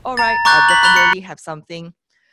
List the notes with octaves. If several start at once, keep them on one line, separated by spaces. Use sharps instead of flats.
A#5 A6
A#5 C#6 D6 F#6 G6 A6
B6 F#7
B5 F#6 A6 F7 G7
C#7